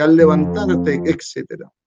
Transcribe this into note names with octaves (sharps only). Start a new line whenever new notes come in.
F2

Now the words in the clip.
al levantarte, etc.